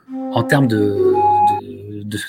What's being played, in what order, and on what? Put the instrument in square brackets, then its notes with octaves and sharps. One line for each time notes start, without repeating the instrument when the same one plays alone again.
[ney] C4
F#4
G#5